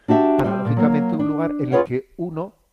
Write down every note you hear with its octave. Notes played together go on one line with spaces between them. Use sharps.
D4 F#4 G4 E5
G3 C4
A#2
F#3 A#3
D4
F4 G#4 B4 C#5 F#5